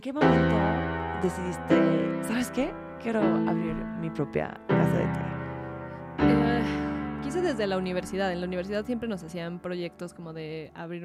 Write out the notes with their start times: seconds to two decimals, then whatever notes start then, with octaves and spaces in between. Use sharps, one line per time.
0.21 E2 E3 C4 E4 G4
1.70 E3 G3 C4 E4
3.19 E3 A3 E4
4.69 E2 C3 E3 G3
6.18 D2 D3 G3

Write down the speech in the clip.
qué momento decidiste, sabes qué? Quiero abrir mi propia casa de té. Eh, quise desde la universidad. En la universidad siempre nos hacían proyectos como de abrir